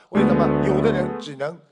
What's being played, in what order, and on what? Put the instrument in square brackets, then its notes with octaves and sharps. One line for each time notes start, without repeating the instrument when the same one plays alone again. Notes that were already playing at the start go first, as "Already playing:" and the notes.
[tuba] D2 [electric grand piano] G#3 A3 B3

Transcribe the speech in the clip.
为什么有的人只能